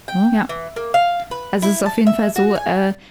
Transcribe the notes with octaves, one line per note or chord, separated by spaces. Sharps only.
G5
E3
A#3
F5
B4
E4
A5
E5
F#4
G#5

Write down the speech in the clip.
Ne? Ja. Also es ist auf jeden Fall so, äh,